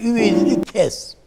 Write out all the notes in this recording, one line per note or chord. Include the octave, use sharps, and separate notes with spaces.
A2 G3 D4 F4